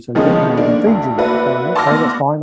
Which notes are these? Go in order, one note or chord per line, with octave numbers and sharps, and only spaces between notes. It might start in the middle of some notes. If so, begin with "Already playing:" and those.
D#3 F3 G#3 B3 C#4
A#3 D4
D2
A#3 F#4 B4 D5 E5
A5 C6 D6 E6 F6 A#6
B3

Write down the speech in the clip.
So get married in Fiji." So okay, that's fine.